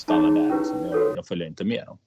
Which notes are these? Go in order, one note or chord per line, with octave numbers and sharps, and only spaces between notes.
D#4 G#4 C#5 A5
C#4 E4 G4 B4
F#4 A4 C#5